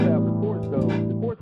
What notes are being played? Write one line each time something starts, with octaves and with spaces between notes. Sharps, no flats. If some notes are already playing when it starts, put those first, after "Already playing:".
Already playing: A2 E3 G3 B3 D4
A2 E3 G3 D4